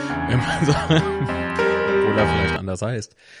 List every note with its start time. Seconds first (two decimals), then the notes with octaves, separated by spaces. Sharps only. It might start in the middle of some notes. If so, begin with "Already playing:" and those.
Already playing: C#3 D4 C#5
0.10 E2
0.38 E2
0.69 E2
0.99 G3
1.29 F2
1.59 G3 A#4
1.88 G3
2.18 E2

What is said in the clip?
Ähm, so, obwohl er vielleicht anders heißt.